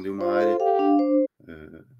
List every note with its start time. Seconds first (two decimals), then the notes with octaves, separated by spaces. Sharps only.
0.21 F4 C5
0.40 A4
0.60 G4 F5
0.79 D4
0.99 C5